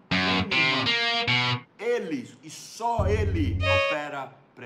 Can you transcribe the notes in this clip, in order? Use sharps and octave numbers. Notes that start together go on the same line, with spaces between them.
F#2
C3
A#3
B2
D#1 F#2
C#5 D#5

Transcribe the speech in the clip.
Amém, minha irmã? Ele, e só Ele opera